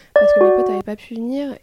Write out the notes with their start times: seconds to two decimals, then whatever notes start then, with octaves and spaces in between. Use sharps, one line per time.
0.16 D5
0.41 F#4